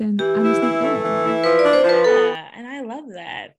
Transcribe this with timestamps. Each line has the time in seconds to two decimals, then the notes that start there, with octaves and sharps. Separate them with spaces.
0.19 E3 G4
0.41 E4
0.61 E3
0.82 A3
1.02 E3
1.22 E4
1.43 F3 B4
1.59 D5
1.63 D4
1.73 C5
1.84 F3
1.89 B4
2.04 B3 A4